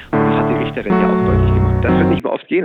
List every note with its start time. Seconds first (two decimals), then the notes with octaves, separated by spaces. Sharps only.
0.13 A2 D3 A3
0.90 F#3 A3 F#4
1.21 B1 F#2
1.88 F#1 D#3 F#3 C4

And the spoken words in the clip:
Und das hat die Richterin ja auch deutlich gemacht. Das wird nicht mehr oft gehen.